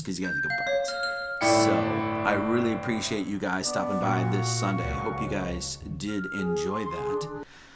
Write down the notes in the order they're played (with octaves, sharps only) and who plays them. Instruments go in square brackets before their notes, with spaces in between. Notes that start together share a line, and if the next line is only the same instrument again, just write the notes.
[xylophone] G6
F5
C#5
F6
F6
[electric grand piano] G1 A2 E4 D5 G5 C#7
[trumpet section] B3 D4 D5
[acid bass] A#2 [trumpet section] F#4 F5 C#6
[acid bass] C#2
[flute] F6
G#4
C6
G#4
D4